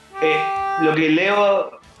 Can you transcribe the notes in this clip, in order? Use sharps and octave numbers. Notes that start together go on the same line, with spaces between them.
G4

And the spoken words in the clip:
lo que leo